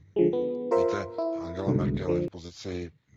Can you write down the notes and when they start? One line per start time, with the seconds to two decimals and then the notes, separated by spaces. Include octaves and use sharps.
0.16 D3 F3 G#3
0.33 B3
0.71 F4 A#4 C5 E5
1.18 E4
1.67 C2 G#2 B2 D3
2.08 D3 F3